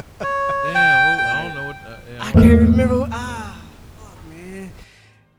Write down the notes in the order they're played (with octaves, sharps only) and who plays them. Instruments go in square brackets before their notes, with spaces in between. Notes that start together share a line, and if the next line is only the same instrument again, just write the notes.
[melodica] C#5
G5
G5
[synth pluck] E2 G#2 A3 A#3